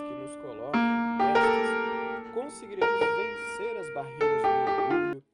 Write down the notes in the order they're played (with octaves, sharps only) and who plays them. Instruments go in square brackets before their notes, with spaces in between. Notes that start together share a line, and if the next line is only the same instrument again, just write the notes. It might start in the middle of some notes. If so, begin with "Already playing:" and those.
Already playing: [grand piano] D4
A#3
G4
A#4
A4
A#4
A#4
A4
G4
G4
G4
F4